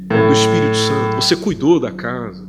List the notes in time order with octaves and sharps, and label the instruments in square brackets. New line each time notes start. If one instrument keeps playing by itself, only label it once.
[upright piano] A2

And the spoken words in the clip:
Do Espírito Santo. Você cuidou da casa.